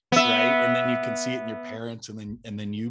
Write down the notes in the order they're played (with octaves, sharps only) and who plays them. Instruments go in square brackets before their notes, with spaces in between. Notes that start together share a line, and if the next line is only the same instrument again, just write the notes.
[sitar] B3 E5